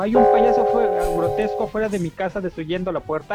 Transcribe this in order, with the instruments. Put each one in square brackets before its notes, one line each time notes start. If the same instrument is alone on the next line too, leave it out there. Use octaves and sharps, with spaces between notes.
[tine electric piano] G#4 C5 D5 F#5 G5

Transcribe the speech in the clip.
Hay un payaso fue, grotesco fuera de mi casa destruyendo la puerta.